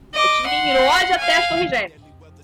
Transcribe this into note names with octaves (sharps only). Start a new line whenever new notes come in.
D#5 D6
F#5 C6
F5 G#5